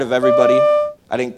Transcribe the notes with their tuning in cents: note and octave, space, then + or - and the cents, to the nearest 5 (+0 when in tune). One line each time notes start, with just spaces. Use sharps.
D5 +20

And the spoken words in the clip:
of everybody. I didn't